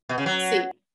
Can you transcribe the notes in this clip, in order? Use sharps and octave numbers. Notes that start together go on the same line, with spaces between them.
B2
C#3
F#3